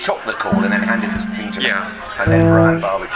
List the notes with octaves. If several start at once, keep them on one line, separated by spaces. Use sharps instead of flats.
G3 A3
G#2 E3